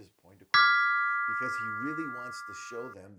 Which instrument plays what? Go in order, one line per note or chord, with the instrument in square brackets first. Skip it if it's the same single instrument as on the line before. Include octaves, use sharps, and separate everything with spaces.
[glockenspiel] D6 F6 G#6 B6